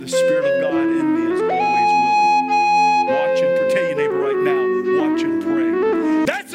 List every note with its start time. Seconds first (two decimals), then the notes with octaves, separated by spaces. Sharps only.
0.12 C5
0.42 C#5
0.71 E4
1.00 D#4
1.15 E4
1.31 F#4
1.40 A4
1.50 F#5
1.60 G#5
2.48 G#5
3.07 C5
3.96 A4
4.10 F#4
4.22 G#4
4.34 F#4
4.84 F#4
5.00 D#4
5.14 E4
5.44 E4
5.73 F#4
5.83 A4
5.93 E4
6.03 D#4